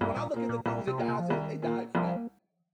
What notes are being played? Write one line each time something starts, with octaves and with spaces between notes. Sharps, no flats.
C2 G2
A#2
A#2 A#3
A#2
C2 A#2
C3
A#2 A#3
C3
F3
C2 D#3
A#2 A#3
C2 F3
A#3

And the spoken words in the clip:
When I look at the things that God said, they died for that.